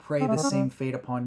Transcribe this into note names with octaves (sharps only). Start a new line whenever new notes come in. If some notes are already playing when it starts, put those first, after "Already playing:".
C4
A3
D#3
C#4
G3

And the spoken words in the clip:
pray the same fate upon